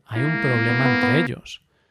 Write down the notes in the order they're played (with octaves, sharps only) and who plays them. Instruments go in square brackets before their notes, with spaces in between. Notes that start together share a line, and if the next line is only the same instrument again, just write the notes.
[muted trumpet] A#3 [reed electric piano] E4
[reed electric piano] G#3
B3
B3
B3
B3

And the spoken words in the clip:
hay un problema entre ellos.